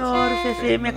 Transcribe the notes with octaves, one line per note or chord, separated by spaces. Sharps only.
F4